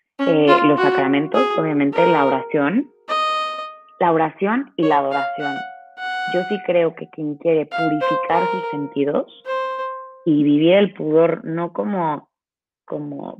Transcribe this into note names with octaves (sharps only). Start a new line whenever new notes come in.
C#4
F4
F#4
G#4
A#4
D#5
C#5
F5
F#5
F#5
F5
C5
A#4
C5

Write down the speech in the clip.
eh, los sacramentos, obviamente la oración, la oración y la adoración. Yo sí creo que quien quiere purificar sus sentidos y vivir el pudor no como, como,